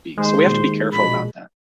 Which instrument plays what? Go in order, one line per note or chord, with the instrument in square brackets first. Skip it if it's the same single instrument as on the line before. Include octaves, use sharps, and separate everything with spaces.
[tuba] D#2 [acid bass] G#3 [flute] C5
[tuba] A#1 [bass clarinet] B2 [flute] B5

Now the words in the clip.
be. So we have mm. to be careful about that.